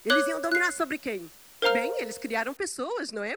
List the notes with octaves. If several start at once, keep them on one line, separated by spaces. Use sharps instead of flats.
C#5 D6 F#6 F#7 G7
F#6 C7
A#4 C5 F5 A#5 F6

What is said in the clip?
Eles iam dominar sobre quem? Bem, eles criaram pessoas, não é?